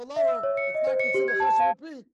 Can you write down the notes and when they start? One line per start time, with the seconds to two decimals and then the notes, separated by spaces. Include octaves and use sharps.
0.16 E5
0.28 E6
0.43 C#5
0.57 C#7
0.75 D#5
0.87 C5
1.00 C#7
1.14 G4
1.28 G#6
1.40 A5
1.60 F5